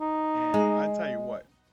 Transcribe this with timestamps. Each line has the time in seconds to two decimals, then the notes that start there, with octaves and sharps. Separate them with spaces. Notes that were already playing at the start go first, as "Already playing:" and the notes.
0.01 D#4
0.54 G#3